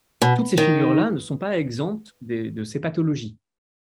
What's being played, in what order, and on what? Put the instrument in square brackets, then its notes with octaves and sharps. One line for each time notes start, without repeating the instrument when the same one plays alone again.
[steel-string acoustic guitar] B2
D#3